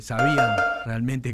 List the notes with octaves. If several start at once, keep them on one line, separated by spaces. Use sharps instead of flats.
F5
F5
F5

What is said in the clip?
sabían realmente